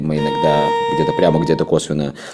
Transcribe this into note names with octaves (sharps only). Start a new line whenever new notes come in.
A#4 A#5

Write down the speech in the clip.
Мы иногда где-то прямо, где-то косвенно